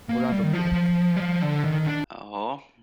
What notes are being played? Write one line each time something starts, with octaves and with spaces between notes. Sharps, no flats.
A#3
G3
D#3
F3
G3
F3
D3
D#3
D4